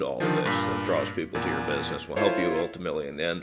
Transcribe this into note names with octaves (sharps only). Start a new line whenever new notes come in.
D3 D#3 F3
G2 A#2 B6
E2 A#2
E4 F4 A4 C5 C#5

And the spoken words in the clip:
all this that draws people to your business, will help you ultimately in the end